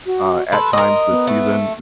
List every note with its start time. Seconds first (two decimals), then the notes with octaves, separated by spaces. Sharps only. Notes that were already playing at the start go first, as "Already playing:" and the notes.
0.06 F#4
0.52 A4 B4 C6
0.73 A#4 D#5
1.10 B3
1.27 A3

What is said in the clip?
uh, at times this season.